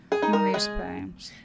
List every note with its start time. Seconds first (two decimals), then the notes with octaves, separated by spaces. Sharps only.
0.12 G#4
0.22 D#4
0.33 A#4
0.54 G#3 G#4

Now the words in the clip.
nav iespējams.